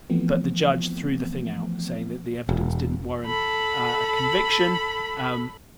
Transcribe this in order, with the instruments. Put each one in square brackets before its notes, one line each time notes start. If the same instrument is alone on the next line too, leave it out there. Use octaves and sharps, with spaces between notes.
[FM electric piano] E3 F3 A3 B3 C4
[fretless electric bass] E1
[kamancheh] A4 B5